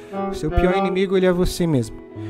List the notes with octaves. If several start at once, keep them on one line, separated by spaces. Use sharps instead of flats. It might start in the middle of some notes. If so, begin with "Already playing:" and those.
G3
F3
G3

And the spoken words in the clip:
O seu pior inimigo ele é você mesmo.